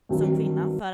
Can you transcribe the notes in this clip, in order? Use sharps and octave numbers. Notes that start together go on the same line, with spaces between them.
G2 D#3 F#3 C4